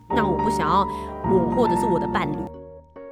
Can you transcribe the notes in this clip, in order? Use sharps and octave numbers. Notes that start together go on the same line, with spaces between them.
D2 D3 G3 A#5
A#5
B5
C2 A#2 F3 A#5
A#5
A5
A#5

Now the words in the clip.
那我不想要我或者是我的伴侣。